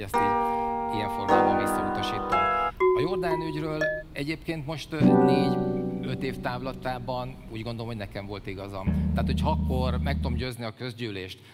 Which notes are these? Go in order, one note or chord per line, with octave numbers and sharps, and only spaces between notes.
A#3 G4
D#3 G3 B3 F4
E5 F5 G#5
F#4
F4
D#5
C3 F#3 G3 B3 D4 G4
D#2 F#3 G3 A3